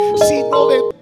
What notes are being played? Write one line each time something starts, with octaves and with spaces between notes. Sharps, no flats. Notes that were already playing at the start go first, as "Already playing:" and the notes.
Already playing: G#4 G#5
G#4
D#5
A#4
A#4 C6
G#4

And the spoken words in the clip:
sino de